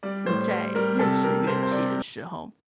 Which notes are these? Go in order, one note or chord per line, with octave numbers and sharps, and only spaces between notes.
G3 D5
A2 C5
G3 C5
G3 A#4
C3 A4
C3 A#4
C3 C5
C5
C3 D5